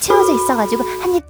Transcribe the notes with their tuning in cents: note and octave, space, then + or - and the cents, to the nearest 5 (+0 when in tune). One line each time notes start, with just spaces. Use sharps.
F#4 +0 A4 -40 B5 +0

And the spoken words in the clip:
채워져 있어가지고 한입